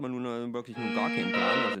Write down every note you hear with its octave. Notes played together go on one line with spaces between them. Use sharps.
A#3 A#4 G#5 E6
F4 B4 C5 D#5 A#5 C6 E6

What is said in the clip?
man nun äh, wirklich nun gar keinen Plan. Also